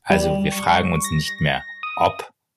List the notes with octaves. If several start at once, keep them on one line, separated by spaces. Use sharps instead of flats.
G3
C#6
A#6
D#6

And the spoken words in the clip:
Also wir fragen uns nicht mehr, ob